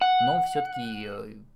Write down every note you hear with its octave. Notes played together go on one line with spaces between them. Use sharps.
F#5